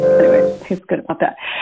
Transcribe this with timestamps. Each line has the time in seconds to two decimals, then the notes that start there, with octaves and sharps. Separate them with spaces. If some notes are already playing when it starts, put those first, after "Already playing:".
Already playing: G2 D3 F3 C5